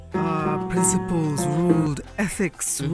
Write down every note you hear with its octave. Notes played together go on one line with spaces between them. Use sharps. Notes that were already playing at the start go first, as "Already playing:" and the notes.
F#3
F#3
F#3
F3
D#3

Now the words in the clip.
Uh, principles ruled, ethics Mm-hmm.